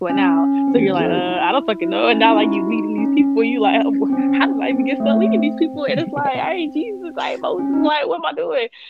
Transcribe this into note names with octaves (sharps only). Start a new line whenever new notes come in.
C#4
C4
D#4
E4
E4
C#4
D#4
E4
F#4
D#4
C#4
C4
C#4
C4
A3
C4
C#4
D#4